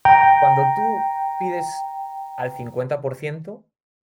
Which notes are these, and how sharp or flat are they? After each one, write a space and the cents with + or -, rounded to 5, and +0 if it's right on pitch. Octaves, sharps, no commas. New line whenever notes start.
G5 +0 A#5 +0